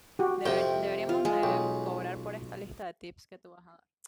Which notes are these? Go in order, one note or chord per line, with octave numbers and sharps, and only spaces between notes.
F#4 G4
F2 C3 G5
F4
G#3
B1 G5